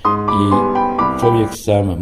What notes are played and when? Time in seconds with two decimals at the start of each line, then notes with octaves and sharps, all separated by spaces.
0.05 G#2 C6 D#6
0.28 B5 D6
0.51 G3 B3 G#5 C6
0.75 G5 B5
0.98 C2 B5 D6
1.22 G5 B5